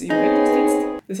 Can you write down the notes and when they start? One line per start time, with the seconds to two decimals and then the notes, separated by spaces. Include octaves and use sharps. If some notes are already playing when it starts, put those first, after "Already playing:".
0.10 B3 C4 D#4 G#4 C#5